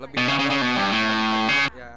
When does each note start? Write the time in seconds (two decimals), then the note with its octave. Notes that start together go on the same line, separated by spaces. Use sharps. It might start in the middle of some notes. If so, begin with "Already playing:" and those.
0.17 B2
0.28 C#3
0.39 C#3
0.50 C#3
0.62 B2
0.76 G2
0.91 A2
1.49 C#3